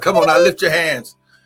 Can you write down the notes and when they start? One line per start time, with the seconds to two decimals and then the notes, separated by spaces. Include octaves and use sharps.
0.14 E5
0.21 D5
0.28 G5
0.34 C5